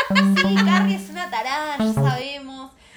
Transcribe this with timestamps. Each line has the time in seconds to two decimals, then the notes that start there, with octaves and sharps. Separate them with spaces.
0.10 G3
0.44 G3
1.80 A3
1.97 C#3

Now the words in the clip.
sí, Carrie es una tarada, ya sabemos.